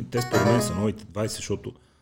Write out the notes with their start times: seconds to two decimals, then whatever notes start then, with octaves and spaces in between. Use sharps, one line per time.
0.17 F#4
0.33 A#2 D#3 G3 E5 F5 B5
0.45 A#2 G3
0.58 G#3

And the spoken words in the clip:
Те според мен са новите 20, защото